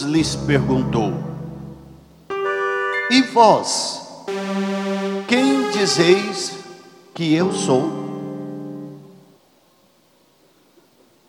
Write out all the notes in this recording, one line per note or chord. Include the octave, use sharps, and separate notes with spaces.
C#2 E3
G4 D6
B4 D5
A6 C7
G3
G#4
G4
D3 F#3 G#3 G4 C5